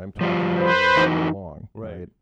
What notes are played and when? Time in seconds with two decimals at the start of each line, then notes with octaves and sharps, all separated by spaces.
0.21 F3 G3 F4
0.58 B4 C5
0.97 E3 D#4 F#4